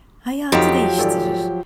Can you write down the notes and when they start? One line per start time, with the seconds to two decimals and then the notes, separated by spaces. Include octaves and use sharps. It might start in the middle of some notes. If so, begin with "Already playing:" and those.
0.52 F2 F3 F#3 D#4 G4
0.98 G#1 A4 D5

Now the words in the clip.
hayatı değiştirir.